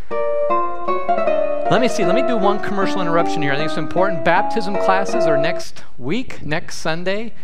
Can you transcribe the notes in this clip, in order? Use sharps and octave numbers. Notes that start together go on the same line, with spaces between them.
A#4 D5
F4 C5
F#4 C#5
F5
E5
D4 D#5
A#4 F5
E5
D#5
F4 E5
F#4
D4
G4
D#4
E4
C#4
A#4 E5
D#5
F4 E5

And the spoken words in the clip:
Let me see. Let me do one commercial interruption here. I think it's important. Baptism classes are next week, next Sunday.